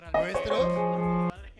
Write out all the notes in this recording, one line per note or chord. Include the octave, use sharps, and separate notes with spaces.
D#5
C#5
C#5
F3 C5
G#4
F3 G#4